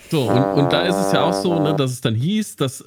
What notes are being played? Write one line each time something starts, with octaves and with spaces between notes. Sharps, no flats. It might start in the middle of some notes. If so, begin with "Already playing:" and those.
G2
F2
G2
G2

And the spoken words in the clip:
So, und, und da ist es ja auch so, ne, dass es dann hieß, dass,